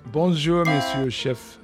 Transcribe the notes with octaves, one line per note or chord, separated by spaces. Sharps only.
C4 E4 F5 D6 C7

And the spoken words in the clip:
Bonjour, monsieur chef.